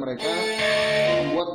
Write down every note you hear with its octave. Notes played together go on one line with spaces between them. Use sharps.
A3 A6 C#7
D2 D#5
B3 F4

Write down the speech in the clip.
mereka membuat